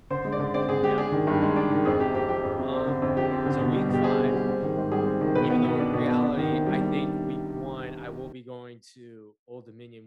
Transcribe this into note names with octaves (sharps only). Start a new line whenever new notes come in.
D3 C5
G#3
D5
D3
C4 D5
D3 G#4
G#3 G4
D4 G#4
D#3
G2
G#3
D4
D#3
F2 G#4
C3 G4
F2 G4
F3 G4
F2
C3
C4
D3
F2
F3 G4
C4
D3
B2
G3
B2 G4
C4 G#4
B2
G3
C4
D#3
G#2
G3 G#4
C4
D#3
B2 B4
B3
B2
D4
B2
B3
D4
D#3
C3
G3
D4